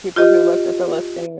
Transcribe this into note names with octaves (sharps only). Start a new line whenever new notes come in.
F4 G4 D#5